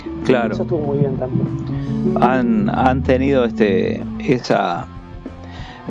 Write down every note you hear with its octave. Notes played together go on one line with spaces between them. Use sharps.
E4
A3
B2
B2
A3
B2
B2
E4
C#3
C#3
A3
F#3
F#3
A3
C#3
E2
C#4
A3
A3
A3
A2
A2
A3